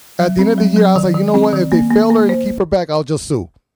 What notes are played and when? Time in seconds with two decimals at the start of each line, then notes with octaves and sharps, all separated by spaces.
0.19 F#3
0.39 C4
0.58 F#3
0.76 F#3
0.96 D#3
1.15 D#3
1.34 C4
1.53 D#3
1.72 A#3
1.90 A#3
2.10 A#3
2.29 C5